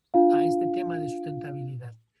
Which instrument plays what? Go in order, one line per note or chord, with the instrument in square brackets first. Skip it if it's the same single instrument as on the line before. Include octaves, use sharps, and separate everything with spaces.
[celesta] D4 F4 F5